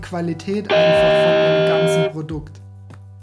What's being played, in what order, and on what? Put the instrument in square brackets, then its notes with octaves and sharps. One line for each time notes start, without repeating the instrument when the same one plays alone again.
[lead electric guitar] G4 D#5